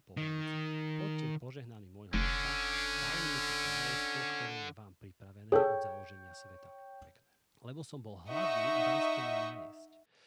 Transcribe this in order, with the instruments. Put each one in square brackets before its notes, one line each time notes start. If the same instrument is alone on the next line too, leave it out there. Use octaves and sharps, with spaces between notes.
[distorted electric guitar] D#3
[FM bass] F1 [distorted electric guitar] D3 [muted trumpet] C#4
[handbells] G#4 A4 [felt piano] C#5 G5
[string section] D#4 D#5 E5 F#5 C#6